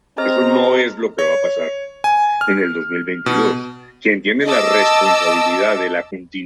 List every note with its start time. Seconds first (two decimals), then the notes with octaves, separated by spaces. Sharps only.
0.18 C4 G#4 D#5 A#5 F6
1.19 C#5
2.04 G#5
2.41 F6
3.26 B2
4.45 D#5 A5 D6 E6